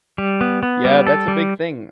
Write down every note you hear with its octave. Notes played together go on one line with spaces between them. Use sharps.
G3
B3
B3
G3
A4
G3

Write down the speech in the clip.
Yeah, that's a big thing.